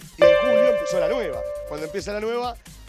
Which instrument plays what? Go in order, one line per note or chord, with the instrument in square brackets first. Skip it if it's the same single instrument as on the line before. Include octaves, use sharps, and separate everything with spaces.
[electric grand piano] C5 D5